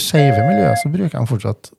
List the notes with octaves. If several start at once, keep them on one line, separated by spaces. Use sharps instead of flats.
C#5 F5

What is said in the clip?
skeive miljøet så bruker de fortsatt